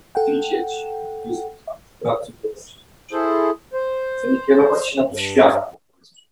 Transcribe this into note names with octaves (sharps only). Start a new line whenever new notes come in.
A4 F#5 G5
E4 G#4 A4 C5
C5
G2